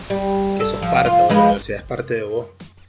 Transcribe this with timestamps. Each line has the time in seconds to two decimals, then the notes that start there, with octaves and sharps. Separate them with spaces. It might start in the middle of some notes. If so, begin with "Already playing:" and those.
0.10 G3
0.60 A4
0.82 F3
1.06 F4
1.29 F3 G#3 B4